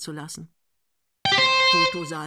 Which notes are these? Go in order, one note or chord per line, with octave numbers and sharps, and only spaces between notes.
G5
G4
C5